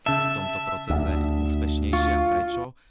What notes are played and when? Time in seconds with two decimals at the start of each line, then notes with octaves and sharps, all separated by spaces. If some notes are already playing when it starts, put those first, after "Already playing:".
0.06 C#3 E5 A5
0.90 D2
1.93 F4 C#6